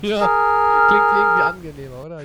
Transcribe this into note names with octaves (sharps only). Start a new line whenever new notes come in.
G#4 A#4 F6